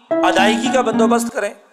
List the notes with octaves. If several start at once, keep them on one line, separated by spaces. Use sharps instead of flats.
E4 E5
A#3 G#5
C#4 F#5
A#3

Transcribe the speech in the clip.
ادائیگی کا بندوبست کریں۔